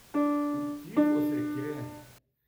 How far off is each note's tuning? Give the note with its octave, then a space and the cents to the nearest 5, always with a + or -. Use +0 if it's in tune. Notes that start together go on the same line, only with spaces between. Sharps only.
D4 -10
D4 +25